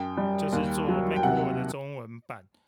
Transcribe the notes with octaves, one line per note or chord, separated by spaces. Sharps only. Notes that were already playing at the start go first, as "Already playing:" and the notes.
Already playing: F#2 G5
G3
D#2
F#3
G5
C3 F#5